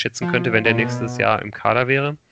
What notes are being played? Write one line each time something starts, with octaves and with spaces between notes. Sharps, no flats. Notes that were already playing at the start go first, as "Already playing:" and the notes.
F3
A#2
B2